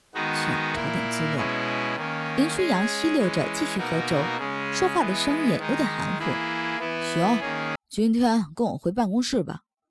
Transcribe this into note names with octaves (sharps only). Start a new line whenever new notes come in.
D#3 G#3 B3 D#4 F#4
A#2 A#3 E4 A#4
B2 G#3 C#4 E4
D#3 A#3 C#4
G#3 C#4 G#4
E3 G#3 C#4
B2 A#3 D#4 F#4 A#4
C#3 G#3 C#4
E3 G#3 B3
D#3 G#3 D#4
E3 A#3 E4 G#4
E3 B3 E4
D#3 A#3 C#4 G#4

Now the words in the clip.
想查点资料。林舒扬吸溜着继续喝粥，说话的声音有点含糊。行，今天跟我回办公室吧，